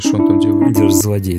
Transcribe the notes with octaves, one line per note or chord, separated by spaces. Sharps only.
C#4 D#4
D4 E4
C#4 D#4
D4 E4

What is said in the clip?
Что он там делает? Где же злодей?